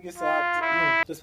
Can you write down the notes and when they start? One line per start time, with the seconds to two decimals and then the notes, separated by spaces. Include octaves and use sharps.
0.18 F4
0.61 E4